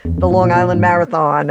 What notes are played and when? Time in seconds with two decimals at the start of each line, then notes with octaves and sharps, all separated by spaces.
0.05 E2
0.18 F2
0.31 A2
0.43 A#2
0.56 A#2
0.74 G#2